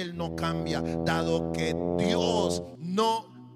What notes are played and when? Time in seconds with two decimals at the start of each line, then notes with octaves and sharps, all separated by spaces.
0.16 E2
1.78 F2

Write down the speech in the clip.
Él no cambia. Dado que Dios no